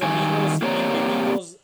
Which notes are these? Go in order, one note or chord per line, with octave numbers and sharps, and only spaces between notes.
D#3 G3 G#5
A#3 C4 G4 C#5 D5 A#5